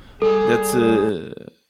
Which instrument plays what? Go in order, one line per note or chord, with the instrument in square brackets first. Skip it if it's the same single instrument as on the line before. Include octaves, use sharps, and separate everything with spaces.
[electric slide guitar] G3 G5 [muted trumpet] G#4 [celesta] A4